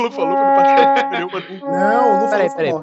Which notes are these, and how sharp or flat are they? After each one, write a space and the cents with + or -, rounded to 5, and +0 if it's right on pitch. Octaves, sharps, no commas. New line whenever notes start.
C#4 -15
C#4 -10